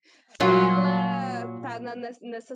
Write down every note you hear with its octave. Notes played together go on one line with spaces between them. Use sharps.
A#2 F#3 F4